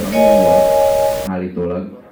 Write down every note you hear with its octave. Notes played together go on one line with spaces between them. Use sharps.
A#4 C#5 D#5 G#5